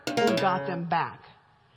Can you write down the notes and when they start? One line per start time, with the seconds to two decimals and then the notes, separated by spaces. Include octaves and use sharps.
0.07 G2
0.17 A#3
0.27 A2
0.37 C#3